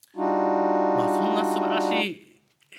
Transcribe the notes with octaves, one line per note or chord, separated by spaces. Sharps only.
G3 D4 D#4 F4 F#4